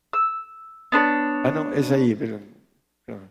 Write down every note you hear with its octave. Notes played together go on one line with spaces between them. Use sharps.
E6
B3 D4 C5 C#5